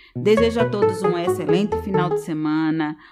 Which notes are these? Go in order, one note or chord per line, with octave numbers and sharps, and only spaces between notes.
B2
E2 C#5
B2 B4
G#2 A4
E3 G#4
G#2 F#4
E3 G#4
E2 A4
D#3 A4
G#4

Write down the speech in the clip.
Desejo a todos um excelente final de semana,